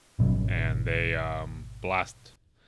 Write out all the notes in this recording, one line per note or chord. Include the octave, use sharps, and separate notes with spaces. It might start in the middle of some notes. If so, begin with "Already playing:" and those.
G#1 B2 F#3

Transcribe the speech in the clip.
and they um blast